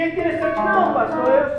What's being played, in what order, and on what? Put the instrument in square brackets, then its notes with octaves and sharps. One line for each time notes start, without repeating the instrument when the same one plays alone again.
[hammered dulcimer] E5
C#5
G#3
A2
D4
D#4
A#4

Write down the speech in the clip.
é interessante, não, pastor, eu,